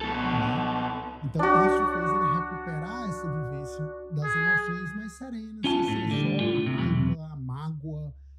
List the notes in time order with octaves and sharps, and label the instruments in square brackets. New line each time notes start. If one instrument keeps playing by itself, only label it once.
[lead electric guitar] B2 A4
[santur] D4 F#4
[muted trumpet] G#4
[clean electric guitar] C#4 F4 G#5 A5
A2
D3 G3
A2 F4
C3
B1 E2 C3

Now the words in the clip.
Hum. né? Então, isso fez ele recuperar essa vivência das emoções mais serenas, sem ser só a raiva, a mágoa,